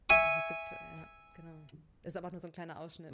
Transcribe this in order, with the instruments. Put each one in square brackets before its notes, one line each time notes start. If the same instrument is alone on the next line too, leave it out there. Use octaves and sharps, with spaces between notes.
[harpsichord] E5 G#5 C#6